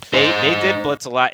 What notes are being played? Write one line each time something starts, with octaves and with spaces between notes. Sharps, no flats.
D#4 C5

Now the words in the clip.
They they did did blitz a lot.